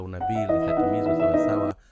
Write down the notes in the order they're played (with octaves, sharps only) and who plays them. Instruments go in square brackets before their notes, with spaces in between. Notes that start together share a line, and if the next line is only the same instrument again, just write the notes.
[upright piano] F#5
E5
E3 D#5
E5
B3 D#4 F#5
E3 E5
E5
B3 D#4 D#5